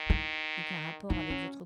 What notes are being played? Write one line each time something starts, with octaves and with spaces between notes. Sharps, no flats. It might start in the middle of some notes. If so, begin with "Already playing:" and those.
Already playing: D#3
D#4
F#3 D#4
C#4